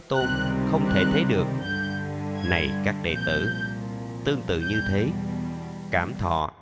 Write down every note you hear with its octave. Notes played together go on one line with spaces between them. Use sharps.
C#2 C3 D#3 G3 F#6
F#6
G2 D3 G3 G6
G#6
C2 A#2 F3 G6
E2 B2 G3 G6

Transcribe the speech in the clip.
tôn không thể thế được. Này các đệ tử, tương tự như thế, cảm thọ